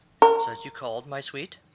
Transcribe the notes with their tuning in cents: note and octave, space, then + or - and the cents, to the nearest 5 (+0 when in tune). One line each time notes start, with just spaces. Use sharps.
A#4 -25